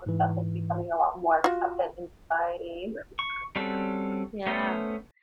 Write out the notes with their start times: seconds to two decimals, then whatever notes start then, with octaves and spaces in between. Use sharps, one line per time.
0.06 G#2 E3
1.44 F4 F#4
3.19 C#6
3.56 G3 C4 C#4 F#4 A4
4.47 A3 B3 C#4 A4 C5